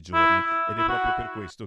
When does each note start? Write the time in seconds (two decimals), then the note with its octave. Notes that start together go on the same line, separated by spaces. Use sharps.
0.14 E4
0.78 E4
0.89 F#4